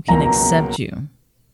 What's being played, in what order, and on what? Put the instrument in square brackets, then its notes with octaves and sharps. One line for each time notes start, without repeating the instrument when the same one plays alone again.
[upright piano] C#2 B2 F#3 A#3 [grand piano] A#5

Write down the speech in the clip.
can accept you?